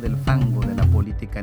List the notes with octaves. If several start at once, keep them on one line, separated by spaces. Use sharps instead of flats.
C#3
C#3
B2
A#3
F2 B2